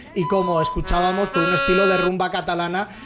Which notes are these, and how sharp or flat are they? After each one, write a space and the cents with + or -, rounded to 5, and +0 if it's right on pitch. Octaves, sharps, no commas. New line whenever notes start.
B5 +25
F#3 +30
C#4 -5